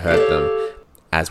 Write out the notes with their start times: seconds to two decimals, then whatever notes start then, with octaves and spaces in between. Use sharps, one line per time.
0.08 F5
0.11 G4
0.14 A4
0.17 D5
0.20 C#5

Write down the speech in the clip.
hurt them, as